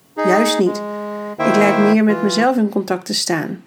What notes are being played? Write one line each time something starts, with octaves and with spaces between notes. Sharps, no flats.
D#4 G#4
G#3
D#3 A#3 E4 C5 E5 G5
E3 F4